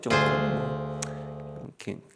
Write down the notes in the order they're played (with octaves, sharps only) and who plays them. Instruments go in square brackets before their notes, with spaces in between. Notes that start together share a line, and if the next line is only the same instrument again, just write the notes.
[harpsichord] D2 [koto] F4 G#4 C5